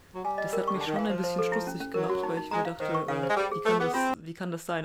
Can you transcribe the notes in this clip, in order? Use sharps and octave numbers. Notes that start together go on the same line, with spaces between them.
F#3
G3 G#5
D#5
A#4
C#6
D3
D#3 A5
E3 F5
F3 C5
C5
A4
E4
C#4
C#4
F#3 A#4
F#4
D#4
D#4
G#3 A#5
F5
D#3 C5
C#6
C#3 F5
C5
G#3
G3 G#4
G#4
A3 B4
B3 G#4
C4 F4